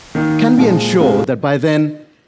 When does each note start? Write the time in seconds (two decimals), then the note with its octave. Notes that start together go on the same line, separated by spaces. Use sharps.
0.15 D#3 A#3 D#4
0.57 A#2 F3 G#3
1.00 C3 G#3 F4